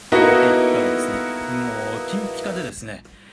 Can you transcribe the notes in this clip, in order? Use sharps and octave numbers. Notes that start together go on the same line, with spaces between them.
A#3 B3 D#4 E4 F#4 A4